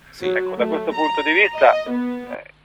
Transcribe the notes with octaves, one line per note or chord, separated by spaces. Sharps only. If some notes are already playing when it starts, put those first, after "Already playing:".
F#3
A3
A#5
D#5
B3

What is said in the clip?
Sì. Ecco, da questo punto di vista eh,